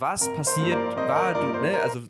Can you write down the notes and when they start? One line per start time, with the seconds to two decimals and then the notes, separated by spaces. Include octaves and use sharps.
0.21 G#1 A#4
0.47 C5
0.59 G2 F3 A#3
0.71 A#4 D5
0.97 G#1 C5 D#5
1.16 A#4 D5
1.35 G2 F3 A#3 A#4 D5
1.54 C5
1.73 A#4